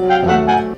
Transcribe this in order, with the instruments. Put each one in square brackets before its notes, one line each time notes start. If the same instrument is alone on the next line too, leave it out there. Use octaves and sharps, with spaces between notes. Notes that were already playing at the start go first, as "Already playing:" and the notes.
Already playing: [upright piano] F#3
[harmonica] F5 G5
[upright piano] A3 [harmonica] E5 F#5
[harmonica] F#5 G#5